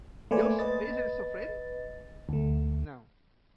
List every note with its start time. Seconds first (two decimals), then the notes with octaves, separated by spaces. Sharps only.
0.31 A3 A#3 B4 C5 D5 G#5
0.59 B4 D#5 A6
2.29 D2 A3